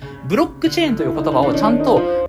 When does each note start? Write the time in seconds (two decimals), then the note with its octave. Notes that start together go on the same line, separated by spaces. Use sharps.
0.02 C#3
0.66 D3
0.98 E4
1.15 D#4
1.31 D#3 D4
1.39 C#4
1.43 E3 D4
1.54 D#3 C#4
1.64 D4
1.80 D#4
1.96 F3 F4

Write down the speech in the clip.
ブロックチェーンという言葉をちゃんと、